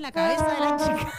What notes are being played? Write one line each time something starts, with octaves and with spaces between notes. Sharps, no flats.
E4
D#4
D4
D#4